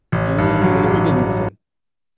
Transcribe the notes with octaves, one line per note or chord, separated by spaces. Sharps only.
A1
G2
F#3
A1
A1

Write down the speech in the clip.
hum, Molina. que delícia.